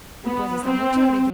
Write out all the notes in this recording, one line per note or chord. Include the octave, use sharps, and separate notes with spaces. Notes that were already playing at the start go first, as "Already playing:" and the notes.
B3
C4